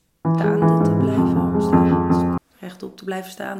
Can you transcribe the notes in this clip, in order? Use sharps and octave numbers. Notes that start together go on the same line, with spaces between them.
E3
G#3
E3
G#2
C3
F2
F2
G#3
F2
F2
F2